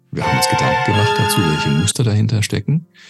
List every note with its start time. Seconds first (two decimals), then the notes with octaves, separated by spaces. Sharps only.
0.21 A#4 C5 F#5 A5
0.91 G#3 F6 G#6